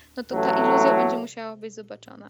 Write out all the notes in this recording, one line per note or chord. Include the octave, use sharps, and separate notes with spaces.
A1 A2 F#3 A3